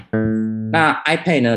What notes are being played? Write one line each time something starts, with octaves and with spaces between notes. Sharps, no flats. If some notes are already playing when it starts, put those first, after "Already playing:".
A2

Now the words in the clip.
那 iPad 呢？